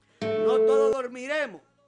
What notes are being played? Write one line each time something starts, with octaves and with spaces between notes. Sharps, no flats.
A3